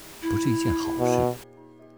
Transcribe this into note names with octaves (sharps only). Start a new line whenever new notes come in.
E4
B2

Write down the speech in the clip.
不是一件好事。